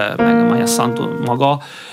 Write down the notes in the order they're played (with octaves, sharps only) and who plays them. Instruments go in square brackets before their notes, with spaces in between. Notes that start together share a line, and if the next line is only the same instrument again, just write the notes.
[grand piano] A#3